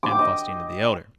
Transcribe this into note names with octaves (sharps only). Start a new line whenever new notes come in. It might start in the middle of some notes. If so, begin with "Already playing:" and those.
D6
G5
D#5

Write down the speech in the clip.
and Faustina the Elder.